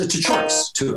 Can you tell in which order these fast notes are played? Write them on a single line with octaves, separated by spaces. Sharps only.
E4 F3 D#4 D#3